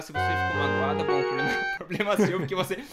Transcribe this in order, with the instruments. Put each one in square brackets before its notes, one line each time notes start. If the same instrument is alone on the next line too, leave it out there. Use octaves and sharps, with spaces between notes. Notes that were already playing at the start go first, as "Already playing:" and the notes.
[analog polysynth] F#2 [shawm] C5 [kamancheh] F#5
[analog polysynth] G2 [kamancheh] G#4 A#4
[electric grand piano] F#4 [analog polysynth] C#7
[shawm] G5